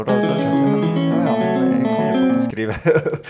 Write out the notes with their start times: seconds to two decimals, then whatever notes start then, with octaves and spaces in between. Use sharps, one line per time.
0.09 G#3
0.23 E3
0.38 C#4
0.53 C#3
0.67 G#3
0.83 E3
0.96 C#4
1.11 A#2
1.26 A3
1.41 F#3
1.56 C4
1.71 A#2
1.85 A3
2.00 F#3
2.14 C4
2.29 A#2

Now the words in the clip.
Og da, da skjønte jeg men, ja, ja, men jeg kan jo faktisk skrive.